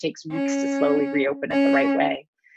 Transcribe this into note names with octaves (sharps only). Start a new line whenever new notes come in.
C#4
C#4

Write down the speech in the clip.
takes weeks to slowly reopen it the right way.